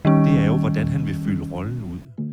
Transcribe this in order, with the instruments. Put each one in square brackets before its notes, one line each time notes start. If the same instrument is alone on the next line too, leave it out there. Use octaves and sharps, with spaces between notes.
[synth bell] D#3 G3 C#4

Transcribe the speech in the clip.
det er jo, hvordan han vil fylde rollen ud.